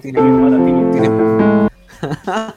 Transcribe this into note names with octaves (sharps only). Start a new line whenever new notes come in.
C3 A4
C3
F3
A3
A2
A2
G#3